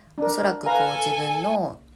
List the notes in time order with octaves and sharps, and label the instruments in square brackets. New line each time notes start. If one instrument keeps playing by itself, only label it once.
[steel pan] D4 A#4
[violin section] A4 G#5 [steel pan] B4 F5 A#5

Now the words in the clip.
おそらくこう自分の